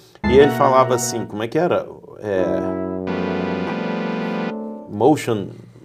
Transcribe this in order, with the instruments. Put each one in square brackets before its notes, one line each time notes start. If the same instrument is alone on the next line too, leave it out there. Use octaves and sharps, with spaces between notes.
[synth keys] D2 G2 G#3 E4 A5 C7
B2 A#3 F#4 E5 F#5 A#5
[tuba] F#2 [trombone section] E4
[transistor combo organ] F3 G3 B3 [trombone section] A3
[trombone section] F#2 C4 D4 [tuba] A3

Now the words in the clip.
E ele falava assim, como é que era? É, motion,